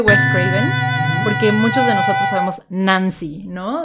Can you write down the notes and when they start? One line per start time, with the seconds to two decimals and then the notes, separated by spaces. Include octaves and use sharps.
0.08 A#2 C#3 C4 B4 F#5 A6
1.72 G5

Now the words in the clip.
Wes Craven, porque muchos de nosotros sabemos Nancy, ¿no?